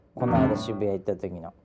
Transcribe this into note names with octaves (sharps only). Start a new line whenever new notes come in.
B2
E2
C3
G2
A2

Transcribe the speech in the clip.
この間渋谷行った時の。